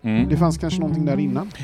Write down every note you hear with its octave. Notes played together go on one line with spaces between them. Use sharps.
C#2 C#3 F#3
E3
F#3
E3
G3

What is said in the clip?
Mm. Det fanns kanske någonting där innan.